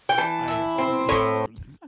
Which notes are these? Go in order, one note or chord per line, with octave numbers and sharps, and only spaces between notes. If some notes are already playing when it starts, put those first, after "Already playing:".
G5
E3 A5
E4
C4
A2